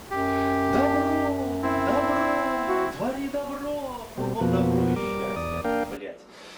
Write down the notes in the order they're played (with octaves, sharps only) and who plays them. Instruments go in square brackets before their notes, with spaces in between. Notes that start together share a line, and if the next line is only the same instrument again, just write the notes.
[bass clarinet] F#2 [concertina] G4
[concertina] C4 E4
[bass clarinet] F#4
[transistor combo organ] B2 G3 C4
F2 B2 F3 A#3 B3 F#4
G3 A#4 D6
E2 D5 D#6
A#3 D4 A#4 F5 G5